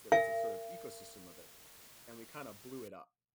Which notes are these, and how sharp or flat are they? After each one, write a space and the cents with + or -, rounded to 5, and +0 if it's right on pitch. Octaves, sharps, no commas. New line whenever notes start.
A#4 -30 E5 +45 G#5 +0